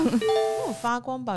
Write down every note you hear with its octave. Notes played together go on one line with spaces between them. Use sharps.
A4
G5
E5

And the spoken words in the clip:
没有发光吧？